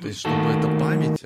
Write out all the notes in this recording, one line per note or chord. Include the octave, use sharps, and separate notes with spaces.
D#3 A3 A#3 F#4 A4